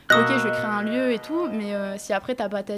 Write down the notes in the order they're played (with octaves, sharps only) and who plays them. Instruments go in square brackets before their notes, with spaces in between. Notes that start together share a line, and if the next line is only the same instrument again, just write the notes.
[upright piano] B2 A#3 [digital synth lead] D#5 [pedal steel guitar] C#6 E6 F#6 [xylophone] D#6 A#6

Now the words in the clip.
ok, je vais créer un lieu et tout, mais euh, si après, t'as pas ta